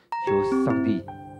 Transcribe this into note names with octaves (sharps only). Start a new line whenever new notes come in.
A#5
G4
C4
E4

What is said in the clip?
求上帝